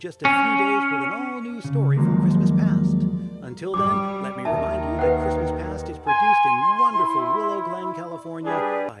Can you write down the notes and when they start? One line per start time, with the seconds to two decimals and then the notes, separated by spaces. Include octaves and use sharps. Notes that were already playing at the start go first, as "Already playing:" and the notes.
0.25 C#4
1.64 C#3
1.96 D#2 D#3 F3 F#3 G#3 A#3
3.74 G3 D6
4.45 D#2 D#3 E5 A5
4.99 B4 C5 F#5 G5
6.07 G#5 C6
6.95 E4
8.44 G3 D4 G#4 B4 D5